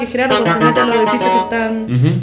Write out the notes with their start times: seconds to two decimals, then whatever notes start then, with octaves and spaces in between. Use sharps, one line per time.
0.30 G#3
0.45 E3
0.60 D#3
0.76 B2
0.91 A#3
1.06 G#3
1.21 F#3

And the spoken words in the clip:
que Gerardo cuando se mete a los edificios que se están Ujú.